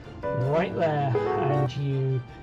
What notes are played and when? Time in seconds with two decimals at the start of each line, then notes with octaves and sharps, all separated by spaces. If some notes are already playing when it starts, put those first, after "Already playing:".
0.23 C#3 B4 D5
0.38 C#3
0.54 F#3
0.69 A2
0.85 G#3
0.99 A2
1.14 A2 G#4 B4
1.25 F#4 A4
1.30 A2
1.38 F4
1.44 A2 D4 F#4